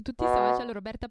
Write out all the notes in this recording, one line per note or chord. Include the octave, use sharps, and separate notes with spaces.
B2